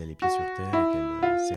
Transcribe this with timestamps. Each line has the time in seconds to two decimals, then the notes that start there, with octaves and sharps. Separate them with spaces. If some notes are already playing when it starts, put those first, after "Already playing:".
0.22 F#4
0.73 E4
1.23 F4